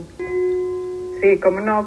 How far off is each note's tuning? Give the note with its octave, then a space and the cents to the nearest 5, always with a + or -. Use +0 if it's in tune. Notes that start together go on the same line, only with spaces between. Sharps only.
F#4 -25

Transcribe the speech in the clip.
Sí, ¿cómo no?